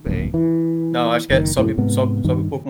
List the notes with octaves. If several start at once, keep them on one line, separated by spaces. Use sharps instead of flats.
D1 A#1
E3
F#1 D#3
F#2 A2 C3
G#2 C3 B3
G2 D#3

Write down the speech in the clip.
bem. Não, acho que é, sobe, sobe, sobe um pouco